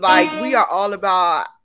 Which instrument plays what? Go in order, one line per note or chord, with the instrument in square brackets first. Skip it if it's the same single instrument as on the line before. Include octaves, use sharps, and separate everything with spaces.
[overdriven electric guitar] D#4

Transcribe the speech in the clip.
Like we are all about